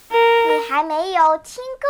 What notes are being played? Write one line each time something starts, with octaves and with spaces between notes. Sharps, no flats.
A#4